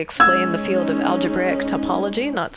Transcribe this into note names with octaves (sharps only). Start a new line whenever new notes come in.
G#3 C#4 D#4 E6 G#6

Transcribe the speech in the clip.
explain the field of algebraic topology, not